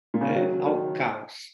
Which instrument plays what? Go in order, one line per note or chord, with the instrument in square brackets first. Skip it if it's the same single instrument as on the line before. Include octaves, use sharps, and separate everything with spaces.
[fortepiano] A#2
C#3
D#3
F#3
D#3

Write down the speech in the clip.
é, ao caos.